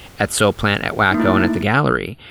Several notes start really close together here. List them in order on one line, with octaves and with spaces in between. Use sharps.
D#4 A#3 A3 E4